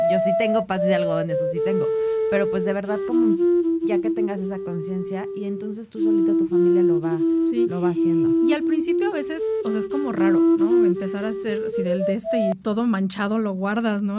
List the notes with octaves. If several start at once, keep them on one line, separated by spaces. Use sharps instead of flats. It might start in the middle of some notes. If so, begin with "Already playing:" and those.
Already playing: E5
D5
C5
A4
G4
E4
F4
E4
E4
F4
E4
F4
G4
A4
G4
E4
F4
E4
F4
E4
F4
G4
F4
E4
E4
F4
G4
A4
G4
G4
E4
E4
F4
G4
G4
A4
A#4
C5
D5
E5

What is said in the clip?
Yo, yo sí tengo pads de algodón, eso sí tengo, pero pues de verdad como ya que tengas esa conciencia y entonces tú solito tu familia lo va lo va haciendo. Y al principio a veces, o sea, es como raro, ¿no? Empezar a hacer así del de este y todo manchado lo guardas, ¿no?